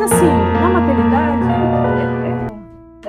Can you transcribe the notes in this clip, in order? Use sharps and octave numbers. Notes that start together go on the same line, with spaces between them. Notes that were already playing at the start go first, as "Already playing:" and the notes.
Already playing: A#3
F2 A#4
A#3
A#3
B2
F5
D#5
D5
G#3 B4
B2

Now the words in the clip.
assim, na maternidade, é, é,